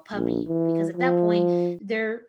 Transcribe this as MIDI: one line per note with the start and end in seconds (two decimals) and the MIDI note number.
0.15 0.40 34
0.48 0.86 52
0.96 1.73 53